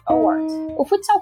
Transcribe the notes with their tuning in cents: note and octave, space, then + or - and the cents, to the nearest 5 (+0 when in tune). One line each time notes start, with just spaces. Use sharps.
D#4 +25